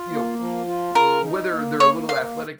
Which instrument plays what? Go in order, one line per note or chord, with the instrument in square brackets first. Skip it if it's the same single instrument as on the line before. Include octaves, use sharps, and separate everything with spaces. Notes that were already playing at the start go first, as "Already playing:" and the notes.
Already playing: [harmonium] F4
A#3
F3
F4
[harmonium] C#3 [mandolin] A#4
[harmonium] D#4
A#3
[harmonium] A#3 [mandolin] C#5
[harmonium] A#3 [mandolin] F5